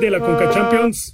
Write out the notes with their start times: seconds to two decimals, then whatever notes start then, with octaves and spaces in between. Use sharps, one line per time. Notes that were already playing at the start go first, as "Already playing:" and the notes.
Already playing: A#4
0.14 A#3
0.50 A#4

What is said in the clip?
de la Conca Champions.